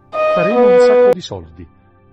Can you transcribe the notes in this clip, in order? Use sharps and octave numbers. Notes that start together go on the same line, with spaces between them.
D#5
B3